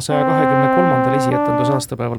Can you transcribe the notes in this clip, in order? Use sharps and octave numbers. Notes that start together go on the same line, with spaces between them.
C4
D4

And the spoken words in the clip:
saja kahekümne kolmandal esietenduse aastapäeval